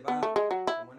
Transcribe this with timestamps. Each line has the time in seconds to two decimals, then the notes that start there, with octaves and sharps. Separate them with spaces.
0.08 B3
0.23 A3
0.36 G#3
0.51 F#3
0.67 E4